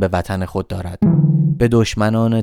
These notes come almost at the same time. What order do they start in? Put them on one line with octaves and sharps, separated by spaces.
G#3 E3 F#3 D3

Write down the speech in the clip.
به وطن خود دارد. به دشمنان